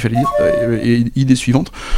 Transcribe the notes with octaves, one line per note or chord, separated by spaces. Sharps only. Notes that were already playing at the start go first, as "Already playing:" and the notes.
F5
C#6
D5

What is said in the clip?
fallait dire. Et, et idée suivante,